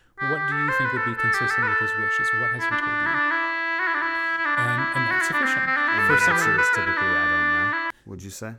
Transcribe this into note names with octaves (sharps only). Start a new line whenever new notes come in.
G4
G4
A4
C5
B4
A4
A4
G4
A4
B4
A4
E4
D4
D4
E4
D4
E4
F#4
E4
D4
E4
E4
D4
D4
D4
E4
E4
F#4
E4
D4
C4
C4
D4
E4
A4
B4
B4
G4
A4
B4
E4
E4
D4
E4